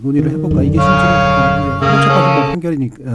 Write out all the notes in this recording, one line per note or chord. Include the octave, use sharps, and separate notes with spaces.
D#3
D#1 F#2 D3
C#5 F5
C#3 A#3 G#4 F5
A#3 C#4 A4